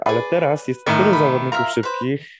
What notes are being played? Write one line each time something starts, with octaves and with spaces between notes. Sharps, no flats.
G#4 B4 D5
A2 D#3 D6
B5
F4 A#4 E5 A#5 F6
B4 C5